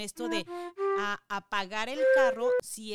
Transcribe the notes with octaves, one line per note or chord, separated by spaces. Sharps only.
E4
F4
G4
C5
B4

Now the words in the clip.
esto de apagar el carro si